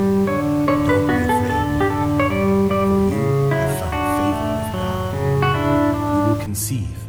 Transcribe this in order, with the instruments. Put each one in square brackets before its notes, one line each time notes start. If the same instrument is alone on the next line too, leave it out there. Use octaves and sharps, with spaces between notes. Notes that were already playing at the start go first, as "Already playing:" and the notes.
Already playing: [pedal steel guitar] G3
D3 C#5
D3 C#5
B4
B3 F#4
A4
D3 A4
G4
D3 A4
C#5
G3 D5
G3 D5
C#3
F#3 E4
D4 F#4
A3
F#3
C#3
F#4
D4 E4
D4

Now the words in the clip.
Don't be afraid, Mary, for you have found favor with God. You will conceive